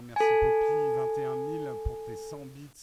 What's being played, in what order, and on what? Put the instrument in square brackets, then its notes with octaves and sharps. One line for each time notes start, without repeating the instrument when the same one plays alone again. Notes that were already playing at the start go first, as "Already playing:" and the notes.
[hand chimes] A4 G#5